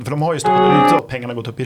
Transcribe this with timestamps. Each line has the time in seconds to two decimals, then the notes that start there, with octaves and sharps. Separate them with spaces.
0.45 F#3 G#4
0.70 C4 D4